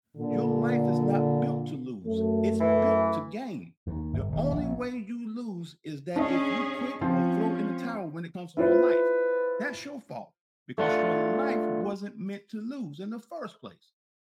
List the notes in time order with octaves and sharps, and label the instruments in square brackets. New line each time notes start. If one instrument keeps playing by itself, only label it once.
[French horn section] A#2 D3
[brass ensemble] F#2 A3
[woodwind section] E3
[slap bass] D#2
G1
D#1
A#1
[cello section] C#4 G#4 [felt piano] D4 D#5
[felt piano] F3 C4 F4 [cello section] C#4
[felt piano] E4 F4 C5 [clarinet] B4
[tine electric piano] A3 D4 F4 F#5